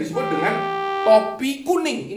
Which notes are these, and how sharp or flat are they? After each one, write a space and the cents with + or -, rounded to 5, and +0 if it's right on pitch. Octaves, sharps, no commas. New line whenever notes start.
G4 +0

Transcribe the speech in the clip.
disebut dengan topi kuning.